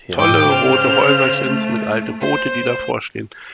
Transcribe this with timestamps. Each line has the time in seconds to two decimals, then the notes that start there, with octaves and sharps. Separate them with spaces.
0.17 G#2 G5 D6
0.45 C#3 C5 F6
1.48 A3
2.18 C5